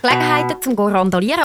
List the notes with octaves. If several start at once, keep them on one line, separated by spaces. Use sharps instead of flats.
B2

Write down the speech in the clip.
Gelegenheiten zum randalieren.